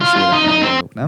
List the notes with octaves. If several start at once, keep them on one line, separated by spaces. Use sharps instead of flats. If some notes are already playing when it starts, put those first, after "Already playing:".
F4
F4
D#4
D#4
C4